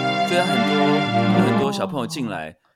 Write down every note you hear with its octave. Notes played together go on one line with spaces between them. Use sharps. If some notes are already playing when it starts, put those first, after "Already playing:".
Already playing: C3 D#3 G3 F5
D3 G3 D4
A#2 G3 D4